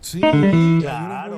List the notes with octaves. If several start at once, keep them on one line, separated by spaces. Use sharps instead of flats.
D#4
D3
G3
E3